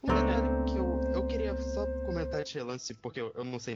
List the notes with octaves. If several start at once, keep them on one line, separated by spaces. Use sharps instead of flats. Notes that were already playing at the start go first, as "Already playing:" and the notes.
C#2 A3 B3 C4 D4 C5 A#5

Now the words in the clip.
Um detalhe que eu, eu queria só comentar de relance, porque eu, eu não sei